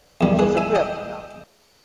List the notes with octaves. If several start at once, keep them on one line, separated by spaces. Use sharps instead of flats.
E2 D#3 G3
G#4 B4
E5 G#5
D#5 G5